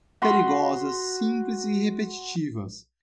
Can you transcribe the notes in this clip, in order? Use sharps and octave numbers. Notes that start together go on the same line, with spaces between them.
F#4 B5 C6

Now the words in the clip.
perigosas, simples e repetitivas.